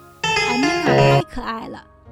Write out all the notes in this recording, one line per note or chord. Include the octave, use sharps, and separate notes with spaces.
A4
G#4
F4
C#2
C#3